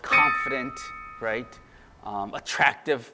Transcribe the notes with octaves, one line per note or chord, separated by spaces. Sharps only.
D#6 E6 A6 A#6 C#7 D#7